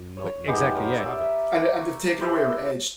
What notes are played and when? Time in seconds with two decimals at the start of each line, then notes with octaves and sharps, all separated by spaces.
0.17 C#5
0.47 G#3 B3 D#4 G4
0.76 A#4 C#5
0.98 D5 E5
1.78 C#6
2.20 E4 G4 B4 C5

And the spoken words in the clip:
not Well, exactly, letting us yeah. have her." and and they've taken away her edge